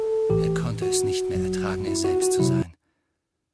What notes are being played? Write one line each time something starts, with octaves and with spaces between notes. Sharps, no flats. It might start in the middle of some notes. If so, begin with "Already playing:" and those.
Already playing: A4
A1 A2 E3 G4
F#4
G1 F#2 F#3
E4
F#4
F#4
C3 F#3 E4